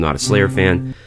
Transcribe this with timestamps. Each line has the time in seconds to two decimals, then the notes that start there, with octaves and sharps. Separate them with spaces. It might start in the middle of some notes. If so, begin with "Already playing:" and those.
0.22 C3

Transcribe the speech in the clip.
not a Slayer fan.